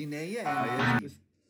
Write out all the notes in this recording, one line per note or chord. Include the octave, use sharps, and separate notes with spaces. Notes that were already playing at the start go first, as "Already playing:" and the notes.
D3 D#5 F#5 C#6
D#2 B2 D#3 A3 D#4 D#6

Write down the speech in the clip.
E nem é, aí né? As,